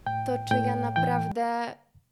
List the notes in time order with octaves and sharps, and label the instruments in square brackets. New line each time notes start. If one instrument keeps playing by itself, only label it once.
[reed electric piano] A2 G5
A2 G5
E3 G5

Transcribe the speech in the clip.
to czy ja naprawdę